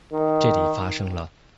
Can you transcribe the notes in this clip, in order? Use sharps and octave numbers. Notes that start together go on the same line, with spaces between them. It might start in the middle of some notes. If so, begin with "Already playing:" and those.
D#3